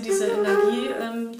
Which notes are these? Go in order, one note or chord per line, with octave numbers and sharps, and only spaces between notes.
G4
A#4
G#4
G4
G#4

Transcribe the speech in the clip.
diese Energie ähm,